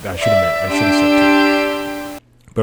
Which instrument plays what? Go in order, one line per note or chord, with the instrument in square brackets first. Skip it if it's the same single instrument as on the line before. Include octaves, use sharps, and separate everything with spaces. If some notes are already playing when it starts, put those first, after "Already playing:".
[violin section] D5 E5
D4 G4 C6 E6 G6 D7